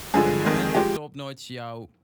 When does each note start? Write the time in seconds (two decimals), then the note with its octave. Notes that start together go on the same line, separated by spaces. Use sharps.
0.14 G2 D3 F3 G#3 G#4
0.45 F2 D#3 G#3
0.75 F3 G#3 G4